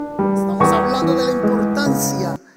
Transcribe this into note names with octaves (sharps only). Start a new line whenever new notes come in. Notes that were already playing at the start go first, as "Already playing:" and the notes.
Already playing: D4
G3
E2 C#6
E3
G#3
C#3